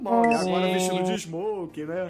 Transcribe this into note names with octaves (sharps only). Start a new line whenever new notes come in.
A#3
F#3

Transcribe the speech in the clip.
mal, né? Agora Sim. vestido de smoke, né?